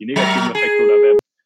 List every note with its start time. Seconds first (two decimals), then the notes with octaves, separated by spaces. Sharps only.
0.16 F#3 A#4
0.55 G#4